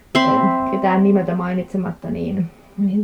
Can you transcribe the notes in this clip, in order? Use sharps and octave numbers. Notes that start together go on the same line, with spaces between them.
C4 E5 B5 C6